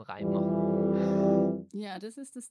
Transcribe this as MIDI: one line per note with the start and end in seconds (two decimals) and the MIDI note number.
0.21 1.60 41
0.21 1.60 52
0.21 1.60 55